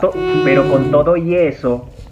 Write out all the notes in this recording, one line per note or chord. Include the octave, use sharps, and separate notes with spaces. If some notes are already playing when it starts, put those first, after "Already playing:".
E3 F#4
D#3
D3
C3